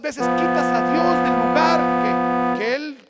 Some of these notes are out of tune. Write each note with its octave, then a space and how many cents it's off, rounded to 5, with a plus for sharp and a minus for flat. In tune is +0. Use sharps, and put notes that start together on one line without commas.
F3 +0 B3 +0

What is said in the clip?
veces quitas a Dios del lugar que, Él,